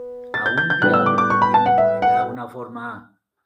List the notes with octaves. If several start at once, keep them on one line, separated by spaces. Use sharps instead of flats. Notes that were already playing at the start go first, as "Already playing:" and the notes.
Already playing: B3
A6
G6
G6
G6
A2 G3 B3 F#6
E6
D6
D6
C#6
B5
A5
F#5
E5
F#5